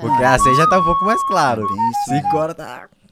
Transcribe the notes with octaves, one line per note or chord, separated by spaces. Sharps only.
A#5
B5
C#6
D#6
C#6
C#6
A#5
G#5
F#5
G#5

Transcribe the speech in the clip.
Porque Ah, é às bem 6 já tá um pouco mais É claro. bem isso 5 mesmo. horas tá.